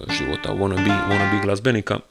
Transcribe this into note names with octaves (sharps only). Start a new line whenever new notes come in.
D4
D4
F4
G4
F4